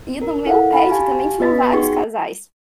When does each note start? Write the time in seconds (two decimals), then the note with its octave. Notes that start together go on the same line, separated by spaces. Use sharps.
0.21 A#4
0.45 E4 A4 F5 F#5
0.72 F5 A5 B5
0.88 F#4 G4 F5 G#5 A5
1.40 B3 B4 D#5 A6 B6
1.73 D#4 F#4 G#4 G5 C#6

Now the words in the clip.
E do meu pet também tinham vários casais.